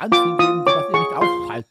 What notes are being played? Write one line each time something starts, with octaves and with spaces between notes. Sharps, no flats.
F4 D6
F4 D#6
C#5 D6
G#4 C#6
F4 C6